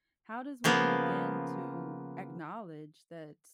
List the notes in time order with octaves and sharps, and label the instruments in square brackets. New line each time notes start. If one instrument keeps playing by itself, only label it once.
[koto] C#3 F3 A#3 B3